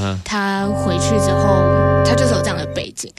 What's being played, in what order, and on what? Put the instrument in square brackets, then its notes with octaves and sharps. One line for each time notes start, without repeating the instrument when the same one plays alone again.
[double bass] F#1 [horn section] C4 D5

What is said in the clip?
他回去之后，他就是有这样的背景。